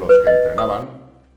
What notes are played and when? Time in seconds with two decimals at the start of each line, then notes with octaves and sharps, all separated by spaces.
0.09 B4
0.27 D#5
0.58 D#6